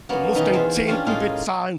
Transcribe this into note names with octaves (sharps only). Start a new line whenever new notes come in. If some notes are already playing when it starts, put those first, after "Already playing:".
F#2 A#3 B3 C#5 D#5
B2 D#3 E3 C#4 D#4 B4
E2 F4 C5
C#4 D4 F4 G4
A2 G#3 A#3 D#4 F4 F5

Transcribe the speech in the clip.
du musst den Zehnten bezahlen,